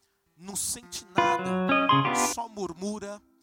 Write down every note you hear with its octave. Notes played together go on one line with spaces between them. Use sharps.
F4 B4
F#3
C#4 D#5
C#3 G#4 C6
B3 D4 F4 G4